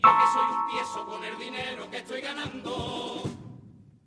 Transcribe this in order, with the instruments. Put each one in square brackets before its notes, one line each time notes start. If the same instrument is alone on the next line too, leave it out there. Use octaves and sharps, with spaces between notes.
[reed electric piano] A5 A#5 C6 C#6 E6